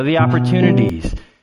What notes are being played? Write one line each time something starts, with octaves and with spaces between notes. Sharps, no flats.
B2
G3 B3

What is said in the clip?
are the opportunities?